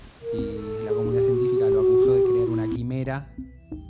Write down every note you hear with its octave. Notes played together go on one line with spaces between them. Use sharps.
A#4
A4
G#4
G4
F#4
G4
F#4
G4
F#4
E4